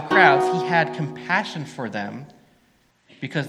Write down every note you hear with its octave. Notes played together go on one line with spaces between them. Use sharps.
B3 D#4 F#4